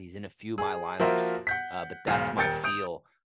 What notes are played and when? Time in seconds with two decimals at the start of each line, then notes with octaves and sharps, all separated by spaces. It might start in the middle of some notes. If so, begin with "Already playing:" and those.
0.58 G#4
0.99 F3 A#3 F#4 A#4 C5 E5
1.47 F#5 G6 B6
2.07 E1 B1 G#2 F5
2.37 D#1 A#4 G5 G6 A6 C#7
2.64 D#6 G6 D7 F7